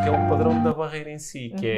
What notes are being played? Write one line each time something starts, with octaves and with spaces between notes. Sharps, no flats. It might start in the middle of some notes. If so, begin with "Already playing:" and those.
Already playing: G2 F5
F3 G5
A#3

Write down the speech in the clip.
que é o padrão da barreira em si, que Uhum.